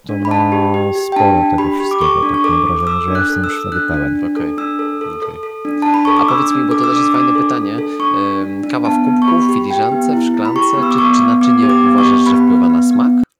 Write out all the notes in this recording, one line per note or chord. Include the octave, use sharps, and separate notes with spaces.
D4
B5
D4 A5
G4
G4
G4
G5
D4 A5
D4
G4 B5
G4
D6
A4 C#6
D4
C#6
A4 D6
A4
D6
A4 E6
D4
F#6
A4
E6
A4
D4 F#6
D4
D4
A4
D4 E6
A4
A4
A4
A4
D4
D4 A5
B5
A4 C#6
D6
D4 E6
D4
A4 D6
E6
D4 D6
D4 D6
A4
D4
A4
D4 C#6
D4
D4
D4
B3 A5
B3
C#6
G4 B5
G4
G4 G5
B3
E4
E4
B5
G4 C#6
B3
E6
D6
B3 C#6
B3
B3 D6
G4
D6
B3
C#6
G4
B3 B5
B3
B3
B3